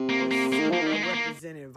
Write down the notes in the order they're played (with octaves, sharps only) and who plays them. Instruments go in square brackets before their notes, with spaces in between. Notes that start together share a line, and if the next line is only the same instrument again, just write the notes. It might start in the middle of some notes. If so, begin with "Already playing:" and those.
Already playing: [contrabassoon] C3
[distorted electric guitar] A#3
A#3
A#3
[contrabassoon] D#3
[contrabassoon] F3 [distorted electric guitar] A#3
[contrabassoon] D#3 [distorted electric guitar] G3
[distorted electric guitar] G#3
A#3
A#3